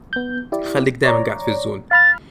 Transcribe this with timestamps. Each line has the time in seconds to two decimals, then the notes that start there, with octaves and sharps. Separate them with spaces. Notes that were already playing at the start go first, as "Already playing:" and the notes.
0.13 B3 G6
0.52 E4 G4 D5
1.04 C#5 D5 A#5
1.91 F5 B5 F6 A6